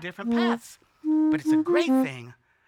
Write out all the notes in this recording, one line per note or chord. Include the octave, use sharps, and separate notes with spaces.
A#3
D#4
D#4
F4
C4